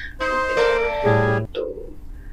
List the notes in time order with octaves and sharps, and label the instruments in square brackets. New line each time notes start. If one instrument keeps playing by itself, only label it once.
[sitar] D#4 [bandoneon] C5 [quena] C6
[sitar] A3 A4 D5 [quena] A#4
[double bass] A2 [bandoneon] G3 [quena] G#4